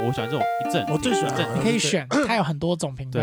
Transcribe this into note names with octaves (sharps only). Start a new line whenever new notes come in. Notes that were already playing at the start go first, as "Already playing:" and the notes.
Already playing: G4
A#4
F5
D4
D4
G4
A#4
D4